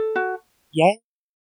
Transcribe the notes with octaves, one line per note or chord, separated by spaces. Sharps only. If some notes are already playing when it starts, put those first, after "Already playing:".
Already playing: A4
F#4